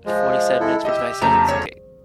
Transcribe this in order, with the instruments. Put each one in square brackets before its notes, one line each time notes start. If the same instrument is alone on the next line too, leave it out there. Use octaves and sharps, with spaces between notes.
[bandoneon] F3 G#3
G#3 E4 A4
[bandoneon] G4 [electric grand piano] D#5 E5 E6
[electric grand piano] F2 C#3 [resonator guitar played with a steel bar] A3 A#5
[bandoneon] D2 [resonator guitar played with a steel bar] C#5